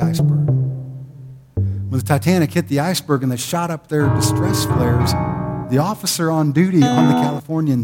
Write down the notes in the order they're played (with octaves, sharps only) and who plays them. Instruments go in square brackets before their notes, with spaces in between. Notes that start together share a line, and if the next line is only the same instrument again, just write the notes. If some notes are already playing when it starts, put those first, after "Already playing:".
[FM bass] E3
D3
C3
G2
[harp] D2 G#2 B2 D#3
C4 F#4 D5
F2 B2 D3
B1 C#4 D4 D#5 G#5 C#7
[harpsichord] B3
[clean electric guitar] E2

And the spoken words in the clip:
iceberg. When the Titanic hit the iceberg and they shot up their distress flares, the officer on duty on the Californian